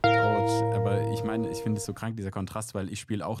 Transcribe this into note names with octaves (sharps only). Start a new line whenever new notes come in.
A2 A#4 F5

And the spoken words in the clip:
Overwatch, aber ich meine, ich finde es so krank, dieser Kontrast, weil ich spiele auch